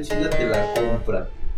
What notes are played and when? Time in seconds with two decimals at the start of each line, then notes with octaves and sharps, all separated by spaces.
0.10 G#3
0.32 D#3
0.54 G#3
0.76 A#2